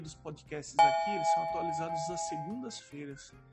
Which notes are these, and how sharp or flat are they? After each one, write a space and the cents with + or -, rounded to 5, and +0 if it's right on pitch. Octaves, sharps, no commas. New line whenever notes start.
E5 +0 G#5 +0